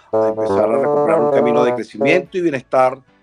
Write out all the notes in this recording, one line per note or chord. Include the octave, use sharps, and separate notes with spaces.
A2
A2
G2
A2
C#3
D3
D3
E3
D3
C#3
D3
D3
B2
C#3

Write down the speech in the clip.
a, empezar a recuperar un camino de crecimiento y bienestar